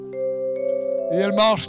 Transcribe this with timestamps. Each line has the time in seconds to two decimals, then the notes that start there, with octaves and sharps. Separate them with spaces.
0.13 C5
0.56 C#5
0.92 C#5
0.98 E5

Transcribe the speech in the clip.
Et elle marche